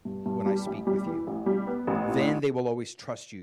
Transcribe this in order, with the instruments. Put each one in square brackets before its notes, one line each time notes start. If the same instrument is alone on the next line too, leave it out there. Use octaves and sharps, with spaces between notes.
[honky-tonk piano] G2
G2
G3
A1
G3
E3
A1
G3
B3
A1
A2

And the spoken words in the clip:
when I speak with you. Then they will always trust you.